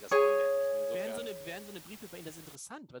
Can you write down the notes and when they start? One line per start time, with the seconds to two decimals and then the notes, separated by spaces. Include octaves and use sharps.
0.11 G#4 C#5 G#5